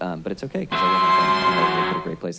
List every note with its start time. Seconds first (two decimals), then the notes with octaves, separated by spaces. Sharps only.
0.73 F#3 E5 C6